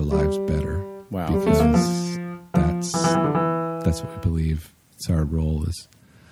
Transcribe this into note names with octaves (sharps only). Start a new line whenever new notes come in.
G3
G3
A3
A#3
F3
F3
E3
E3
E3
D3
E3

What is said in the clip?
lives better. Wow, that's Because really that's that's what we believe. It's our role as